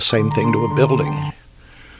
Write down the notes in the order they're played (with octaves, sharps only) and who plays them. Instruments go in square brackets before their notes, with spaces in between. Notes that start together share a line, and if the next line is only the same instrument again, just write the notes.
[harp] D6
D3 C6
A#5
D4 C6
A#5
D3 C6
C6
D4
G5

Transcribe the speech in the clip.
same thing to a building?"